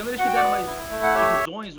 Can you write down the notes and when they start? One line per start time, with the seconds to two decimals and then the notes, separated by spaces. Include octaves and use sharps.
0.18 F#4 F#5
0.27 G5
0.36 D5 F#5
0.43 B3
0.67 E4
0.90 A3
1.03 F#5
1.14 G4 C#5 E5